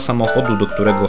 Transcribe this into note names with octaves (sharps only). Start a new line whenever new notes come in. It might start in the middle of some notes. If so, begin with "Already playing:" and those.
A4 D5 E5 G5 F#6
A5 D#6 F6
D5 D#5
A#4 C5 G5 A5 A#5 E6